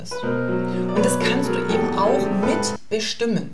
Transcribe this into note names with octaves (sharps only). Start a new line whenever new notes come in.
B4
B2 A#4 C5
F#3
F#3
D5
B2 B4 C#5
F#3 A4 B4
F#3 G#4 A#4
G#4
E2 G4 A4
G3
G#4
G4 A4
C3
G#2 A4 B4